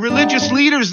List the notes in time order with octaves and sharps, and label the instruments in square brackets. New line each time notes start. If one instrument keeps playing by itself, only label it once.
[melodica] G3 B3 D#4 [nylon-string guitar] D4
[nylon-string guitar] D4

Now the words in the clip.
religious leaders